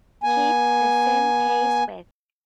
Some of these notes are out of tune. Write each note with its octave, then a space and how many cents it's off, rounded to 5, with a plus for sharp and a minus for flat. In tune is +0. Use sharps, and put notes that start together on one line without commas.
B3 -40 G#5 +5